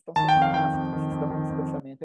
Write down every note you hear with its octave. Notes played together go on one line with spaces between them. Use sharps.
D#3 A5
G5
F2
F5
D#3 G5
F2
D#3
F2
D#3
F2